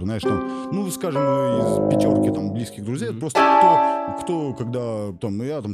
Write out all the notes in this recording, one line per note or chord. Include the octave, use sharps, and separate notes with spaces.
C4 G4
C#5 B5 E6
G#1
C#4 E4 G4 D5 G#5 A5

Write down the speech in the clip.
знаешь, там, ну, скажем, из пятерки там близких друзей, Мгм. просто кто, кто, когда там, ну, я там